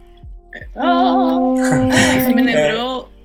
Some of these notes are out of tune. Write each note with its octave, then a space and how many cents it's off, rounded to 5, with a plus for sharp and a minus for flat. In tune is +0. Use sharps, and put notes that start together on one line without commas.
C4 -25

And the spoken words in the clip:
Oh, isso me lembrou.